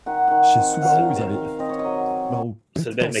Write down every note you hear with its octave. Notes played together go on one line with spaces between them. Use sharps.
D#3 F#5
D#3 F#5
C4
F#5
F#3 F5
D#3
F5
D#3
C4 D#5
C#5
D#5
F#3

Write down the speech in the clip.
Chez Subaru, ils avaient. Putain, Subaru.